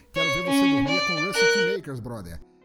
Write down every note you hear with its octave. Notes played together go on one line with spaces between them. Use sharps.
C#5
C#4
D5
A#4 F#6